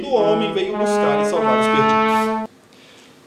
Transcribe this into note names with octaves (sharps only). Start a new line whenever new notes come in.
E3
G#3
A3